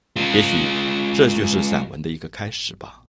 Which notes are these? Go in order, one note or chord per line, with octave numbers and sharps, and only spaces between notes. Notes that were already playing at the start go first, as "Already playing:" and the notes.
G#3 F4